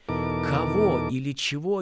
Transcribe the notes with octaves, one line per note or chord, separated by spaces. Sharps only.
E2 B2 D#4 A4 A#4 D6